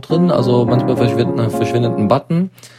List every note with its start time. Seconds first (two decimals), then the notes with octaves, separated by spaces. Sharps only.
0.10 F3 C4 F4
0.38 C#3 G3 C4
0.67 C3 D#3 G3 C#4 F4
0.95 C#3 G#3 C#4 F4
1.24 C#3 F3 G#3 C#4
1.53 A#2 G#3 C#4 F4
1.82 F3 G#3 C#4 F4